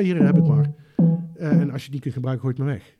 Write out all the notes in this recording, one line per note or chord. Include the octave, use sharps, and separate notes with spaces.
F#3
E3
D3
E3
E3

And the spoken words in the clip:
Hier, heb het maar. Eh, en als je het niet kunt gebruiken, gooi het maar weg.